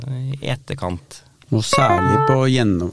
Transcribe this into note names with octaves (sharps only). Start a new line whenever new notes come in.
C#5
E5
F4
A4